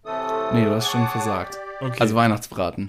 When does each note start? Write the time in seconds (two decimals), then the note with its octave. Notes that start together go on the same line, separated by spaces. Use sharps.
0.05 A2 C3 E3 A3 A4 D#6
0.79 G#4 C#5 F#5 A5 D6 D#6
1.36 G4 D5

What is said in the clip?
Nee, du hast schon versagt. Okay. Also Weihnachtsbraten.